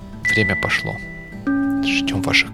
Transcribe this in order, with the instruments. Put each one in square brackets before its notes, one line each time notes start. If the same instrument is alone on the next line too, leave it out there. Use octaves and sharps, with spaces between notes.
[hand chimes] B6
C#4